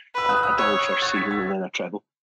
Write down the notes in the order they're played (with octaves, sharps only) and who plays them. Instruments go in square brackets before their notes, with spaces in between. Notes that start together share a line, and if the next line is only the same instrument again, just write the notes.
[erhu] B4 [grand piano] E6
[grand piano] D#6 F#6
E6
D#6 F#6
[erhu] C#5 [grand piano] E6 G#6
[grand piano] F#6 A6
G#6 B6
E6 G#6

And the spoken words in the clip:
uh, a dull first season and then a treble